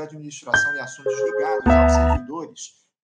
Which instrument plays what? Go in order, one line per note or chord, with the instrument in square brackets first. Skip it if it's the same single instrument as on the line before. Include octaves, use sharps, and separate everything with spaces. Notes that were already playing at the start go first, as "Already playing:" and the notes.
[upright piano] G6
[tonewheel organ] G#4 C5
[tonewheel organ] D2 A5 A#5 [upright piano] B3 E5